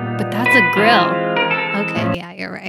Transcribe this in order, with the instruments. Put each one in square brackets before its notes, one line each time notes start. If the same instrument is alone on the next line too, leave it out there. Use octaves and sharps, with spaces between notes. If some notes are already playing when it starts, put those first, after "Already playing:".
Already playing: [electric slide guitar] A#2 G3 B3 D#4
B4
E3 G#3 C4 F4
A#4
A4
A2 F3 A3 C#4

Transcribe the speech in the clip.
But that's a grill. Okay, yeah, you're right.